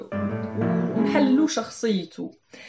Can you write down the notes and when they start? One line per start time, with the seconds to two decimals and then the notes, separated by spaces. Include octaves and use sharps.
0.12 G2 G#3 D5
0.29 A2 A3
0.61 F3 E4 F#4 D5 E5
0.96 G#3 C#4 E4 G#4